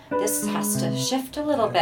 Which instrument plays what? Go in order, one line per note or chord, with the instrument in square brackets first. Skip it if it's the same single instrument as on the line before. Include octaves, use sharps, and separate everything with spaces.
[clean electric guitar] D4 [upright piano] B4
[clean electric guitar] G#3
C3